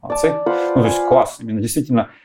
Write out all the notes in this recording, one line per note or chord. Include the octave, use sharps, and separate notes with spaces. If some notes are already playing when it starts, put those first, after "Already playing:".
D5 A5
F4 B4 C5 F#5
G#5